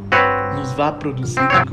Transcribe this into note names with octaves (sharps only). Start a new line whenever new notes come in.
C4 F#4 B4 C#5
C4
F#3 C4 C#5